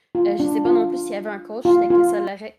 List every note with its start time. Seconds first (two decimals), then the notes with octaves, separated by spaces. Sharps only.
0.15 F4
0.40 D4
0.65 F4
1.65 F4
1.90 F4